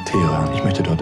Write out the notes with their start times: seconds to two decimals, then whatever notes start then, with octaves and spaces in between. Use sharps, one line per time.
0.13 A2 C#3 C#6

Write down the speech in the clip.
Teheran. Ich möchte dort